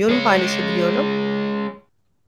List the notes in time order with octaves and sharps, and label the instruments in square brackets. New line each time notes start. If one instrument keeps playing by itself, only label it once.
[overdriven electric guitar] G#3 C#5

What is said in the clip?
Yorum paylaşabiliyorum.